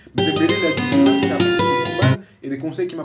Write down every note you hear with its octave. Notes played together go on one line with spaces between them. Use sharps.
G4
D#5
C5
B3
C#3
G4
F#4
F4
B4
F4
C3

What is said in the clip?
Mais Dembélé l'a dit lui-même, c'est à partir de Koeman et les conseils qu'il m'a